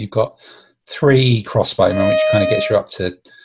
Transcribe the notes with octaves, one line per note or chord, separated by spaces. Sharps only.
D#5